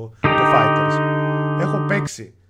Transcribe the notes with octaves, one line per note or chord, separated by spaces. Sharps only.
D3 D#4 G4 G5 A#5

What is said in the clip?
το Fighters. Έχω παίξει